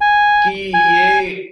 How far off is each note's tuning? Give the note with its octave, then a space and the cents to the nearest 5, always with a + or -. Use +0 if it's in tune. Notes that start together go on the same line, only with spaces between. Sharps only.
G#5 -5
G#5 +0